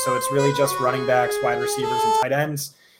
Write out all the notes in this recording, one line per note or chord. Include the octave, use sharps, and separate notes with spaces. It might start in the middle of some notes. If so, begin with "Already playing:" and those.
Already playing: C5
B4
F#4
F#4
G#4
A4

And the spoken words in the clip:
So it's really just running backs, wide receivers, and tight ends